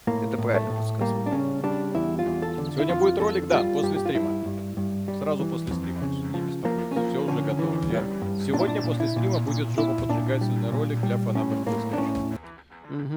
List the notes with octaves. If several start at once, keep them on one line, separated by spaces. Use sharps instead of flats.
A2 A#3
A2
A3
A2
G3 A#3
D4
C#3 C#4
G3 D4
E2 E4
F4
E2
A4
D3
E4
F2 F4
F2 A4
G3 F4
G2 G4
G4
F4
G2 E4
G2
G2
G3
E3
F2
C#3
F3
F3 A#3
C#4
F3 A#3
D3 C#4
E3
G3
G2
A#2 D4
E4
D4
A#2
E4
A#2
A#2
A#2 E4
A#2 D4
G3
A#2
G3
A2 C#4
A2 A#3
D4
A2 C#4